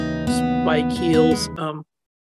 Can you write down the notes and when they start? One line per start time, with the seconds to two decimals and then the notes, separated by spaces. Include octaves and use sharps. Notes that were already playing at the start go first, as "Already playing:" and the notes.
Already playing: D#2 C#3 E3 D#4
0.27 B3
0.96 B3
1.13 B3
1.31 G#3